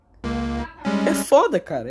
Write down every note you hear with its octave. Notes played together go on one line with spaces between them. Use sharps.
C#2 A#3
G3 G#3 C#4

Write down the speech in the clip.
É foda, cara.